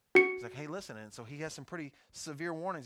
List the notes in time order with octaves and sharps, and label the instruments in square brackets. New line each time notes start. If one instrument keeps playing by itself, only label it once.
[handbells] F#4 C#7